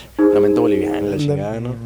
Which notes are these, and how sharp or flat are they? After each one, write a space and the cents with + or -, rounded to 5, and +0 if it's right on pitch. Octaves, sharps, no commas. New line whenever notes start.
D#4 +0 G#4 -30 C5 -15